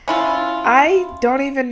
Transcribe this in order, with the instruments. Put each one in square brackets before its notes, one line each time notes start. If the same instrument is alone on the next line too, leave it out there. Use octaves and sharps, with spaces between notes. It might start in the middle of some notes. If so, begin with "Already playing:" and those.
[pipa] C#4 E4 F4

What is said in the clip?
I don't even